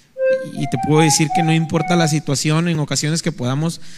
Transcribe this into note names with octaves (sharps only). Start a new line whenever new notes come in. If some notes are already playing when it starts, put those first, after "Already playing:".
C5
F5
G5
G#5
F#5
G5
F#5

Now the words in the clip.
Y te puedo decir que no importa la situación en ocasiones que podamos